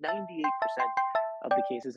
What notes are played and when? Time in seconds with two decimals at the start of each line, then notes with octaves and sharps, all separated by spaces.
0.08 E5 A5
0.44 G5 C6
0.62 E5 A5
0.79 G5 C6
0.97 G5 C6
1.15 E5 A5
1.51 D5 G5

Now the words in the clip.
98% of the cases